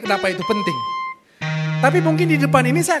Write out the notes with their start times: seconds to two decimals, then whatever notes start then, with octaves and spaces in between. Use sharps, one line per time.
0.06 F#4
0.42 C6
1.42 D#3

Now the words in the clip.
kenapa itu penting. Tapi mungkin di depan ini saya